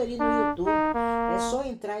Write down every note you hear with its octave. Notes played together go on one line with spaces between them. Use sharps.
D4
D#4
A#3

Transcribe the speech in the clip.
ali no YouTube. É só entrar